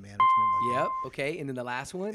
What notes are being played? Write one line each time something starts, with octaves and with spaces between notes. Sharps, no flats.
C6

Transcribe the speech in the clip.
management. Like yep. That. Okay. And then the last one.